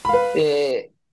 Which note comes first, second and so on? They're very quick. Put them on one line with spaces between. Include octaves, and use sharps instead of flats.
B5 F5 B4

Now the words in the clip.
で、